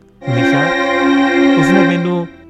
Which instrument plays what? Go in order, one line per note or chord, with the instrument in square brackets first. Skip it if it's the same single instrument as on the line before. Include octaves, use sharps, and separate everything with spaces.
[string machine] C#4 F4 C5 G5 A#6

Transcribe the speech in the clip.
ਮਿਸ਼ਾ, ਉਸਨੇ ਮੈਨੂੰ